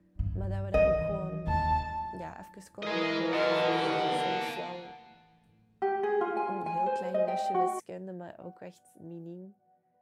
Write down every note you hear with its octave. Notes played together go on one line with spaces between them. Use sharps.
G2
D#3 E3 D#5
D#2 A5
E3 G#4 A#4 D#5
F#3 F4 D#5 F#5 A5
B2 D#3 G3
A#3 B3
G4
G#4
F4
G#5
G#5
C5
D#5
G5
F#4